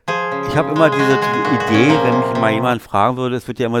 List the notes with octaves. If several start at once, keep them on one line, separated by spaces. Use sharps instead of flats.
F3 G#4
C#3
C#3
G#3
G#4
G#3 F#4
F#4
G#3 G#4
G#4
A#2 F#4
F#4
A#2
C#4
F3 A#3
C3
C3